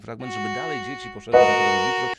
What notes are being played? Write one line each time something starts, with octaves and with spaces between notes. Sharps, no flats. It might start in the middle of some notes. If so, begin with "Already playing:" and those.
F#4
F#4 A#4 B4 D#5 F#5